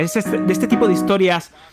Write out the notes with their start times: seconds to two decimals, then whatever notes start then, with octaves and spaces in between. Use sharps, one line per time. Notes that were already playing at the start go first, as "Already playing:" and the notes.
Already playing: D#5
0.25 G#2 F#3 D#4
0.71 G#2 F#3 B3 D#4 F#4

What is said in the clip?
Es este- de este tipo de historias